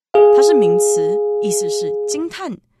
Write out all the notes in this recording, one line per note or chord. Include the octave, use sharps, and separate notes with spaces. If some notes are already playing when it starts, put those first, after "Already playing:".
G#4 F5